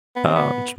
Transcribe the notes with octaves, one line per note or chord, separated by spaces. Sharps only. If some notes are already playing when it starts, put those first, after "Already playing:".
B3
C4
B3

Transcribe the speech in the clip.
uh,